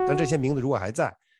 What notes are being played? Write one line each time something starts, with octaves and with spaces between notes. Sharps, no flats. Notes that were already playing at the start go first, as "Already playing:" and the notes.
Already playing: F#4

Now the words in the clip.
但这些名字如果还在，